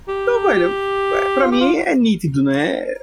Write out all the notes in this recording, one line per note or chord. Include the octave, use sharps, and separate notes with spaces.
G4
F4
G4
F4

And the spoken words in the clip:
Então, velho, é, para mim é nítido, né?